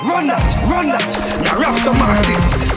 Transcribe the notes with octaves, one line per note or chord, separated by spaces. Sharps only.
F3
G3
F3
G#3
A#3
G#3
F3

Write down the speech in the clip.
Run that, run that. Me a rap some artists.